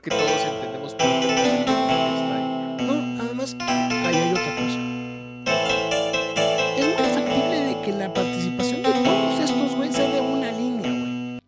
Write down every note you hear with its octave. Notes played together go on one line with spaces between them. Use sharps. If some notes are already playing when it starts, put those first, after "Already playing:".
A2 F3 B4
A4
G4 B4
C3 E3 G4 B4
B4
A4
G4 B4
B3 D4
A3 C4
C3 E3
B2
F4
B2 E4 G4
F4 A4
C5
G4 B4
F4 A4
B2
A2 E3 A4 C5
F5
C5 E5
D5 F5
C5 E5
A2 E3 D5 F5
C5 E5
A4 C5
C4
B3 D4
A2 E3
B2 B3
B3
C4
B3
C3 E3 A3
B3
A2 E3
B2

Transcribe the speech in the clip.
que todos entendemos perfectamente por qué está ahí. No, además, eh, ahí hay otra cosa. Es muy factible de que la participación de todos estos, güey, sea de una línea, güey.